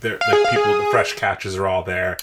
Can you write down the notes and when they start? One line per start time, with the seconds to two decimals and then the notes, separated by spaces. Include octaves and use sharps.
0.21 F5
0.33 G#4
0.44 F5
0.56 G#4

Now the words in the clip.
They're like people. The fresh catches are all there.